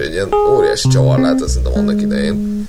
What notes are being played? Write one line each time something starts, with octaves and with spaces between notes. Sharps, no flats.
G#4
C3
C4
B1
G#3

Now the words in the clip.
is egy ilyen óriási csavar lehet, azt szerintem annak idején.